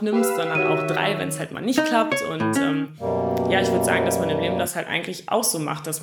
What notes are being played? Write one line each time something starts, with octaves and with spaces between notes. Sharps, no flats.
G4 B4 F5 E6
D#3 F#4 C#5 E5 E6 D#7
D#4
C#5
A2
C#4
F#2 B2 G3 A#3